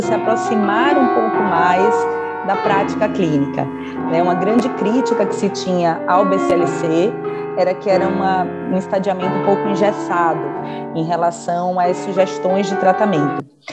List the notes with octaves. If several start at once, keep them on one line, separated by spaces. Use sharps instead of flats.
C#2 B2 F#3 F4
F#4
G4
E4
F4
F#4
G4
G2 D#3 F#3 F#4
F#4
A#4
A4
F2 C#3 E3 G#4
E2 C3 D#3 F#3
F4
F#4
G4
G#4
A4
A#4
A#4
A4
E2 B2 F#3 G#4
G4
D4
C#4
F4
E2 C#3 E3 G4
G#4
F#2 C#3 F3
D2 D3 F#3 A4
A4
E4
E4
F4
G4
D#2 D3 F#3
D2 D3 F#3 G#4
A4
G4
G4
F#4
G4
C#3 E3 F#4